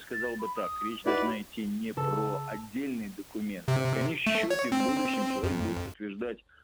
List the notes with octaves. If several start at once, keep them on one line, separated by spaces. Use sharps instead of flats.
A6
B5
D#6
D#4 E4 F#4 B4 D5 B5
C#3 A4
C3
A3
C#5
C4
F2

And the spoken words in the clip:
сказал бы так, речь должна идти не про отдельные документы. В конечном счете, в будущем человек будет подтверждать